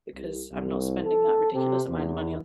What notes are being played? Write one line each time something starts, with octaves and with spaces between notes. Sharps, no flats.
C2
C2
A4
C3
E2